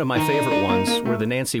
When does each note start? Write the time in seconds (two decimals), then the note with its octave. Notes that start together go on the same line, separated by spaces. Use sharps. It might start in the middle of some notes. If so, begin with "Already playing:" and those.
0.15 D#3 D#4
0.34 D4
0.51 D4
0.69 A#3
0.87 A#3
1.05 A3